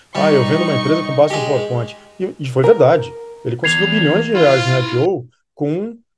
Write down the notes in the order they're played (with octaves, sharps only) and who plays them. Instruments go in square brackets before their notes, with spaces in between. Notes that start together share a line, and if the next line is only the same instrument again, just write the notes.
[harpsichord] G3 [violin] D#4 C#6
[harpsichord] G#3 G4
[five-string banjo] A#4
[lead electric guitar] E2 [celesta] G#6 C7 F7
[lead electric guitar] E4 C6 [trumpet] F4